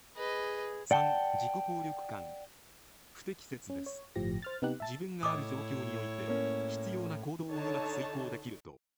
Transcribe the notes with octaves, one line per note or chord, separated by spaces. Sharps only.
G#4 B4 D#5
D5 F#5 G5 A5
C#4
C#5
G1 A2 F3 G4 A#6
C5 F6 A6
C3 B3 D#4 G4 F#6
E5 A5 A6
A2 E4 C#5 D#5 D6 D#6
A#3 C#4
D3 D#4 C#5 A5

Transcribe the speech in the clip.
3、自己効力感。不適切です。自分がある状況において、必要な行動をうまく遂行できると、